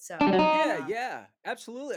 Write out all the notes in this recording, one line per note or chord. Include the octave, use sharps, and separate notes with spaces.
D4
G3
F#3
D#4